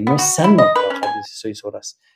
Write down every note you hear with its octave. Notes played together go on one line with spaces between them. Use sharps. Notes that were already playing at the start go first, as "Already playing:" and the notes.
B3
F#4
E4
D#5
B4
C#4
G#5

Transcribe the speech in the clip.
No es sano trabajar 16 horas